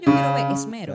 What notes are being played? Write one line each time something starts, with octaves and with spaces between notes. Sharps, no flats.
C#3